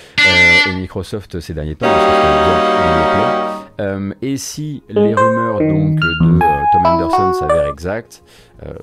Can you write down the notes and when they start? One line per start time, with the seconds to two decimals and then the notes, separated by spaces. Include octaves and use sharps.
0.19 D4
1.83 G3 A#3 C#4 D#4 F#4 G4
4.96 G#3
5.17 C5
5.60 D#3
6.02 F6
6.20 E2
6.41 G#5
6.85 E4
7.13 F#4
7.49 D5